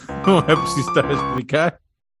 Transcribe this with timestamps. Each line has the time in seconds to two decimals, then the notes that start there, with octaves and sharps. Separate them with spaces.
0.09 C#2
0.24 D6
0.50 D6
0.56 F3 C#6
0.88 D6
1.03 C#2
1.13 D6
1.19 C#6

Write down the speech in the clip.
não é preciso estar a explicar.